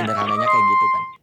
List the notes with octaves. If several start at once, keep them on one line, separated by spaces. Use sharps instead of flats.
E5
C#6
D6
D#5
C6